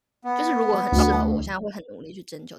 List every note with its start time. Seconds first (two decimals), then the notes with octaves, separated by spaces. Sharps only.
0.24 B3
0.92 D2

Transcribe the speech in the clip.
就是如果很适合我，我现在会很努力去征求。